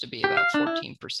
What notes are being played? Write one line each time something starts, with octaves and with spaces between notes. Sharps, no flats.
G4
F5
D4
E4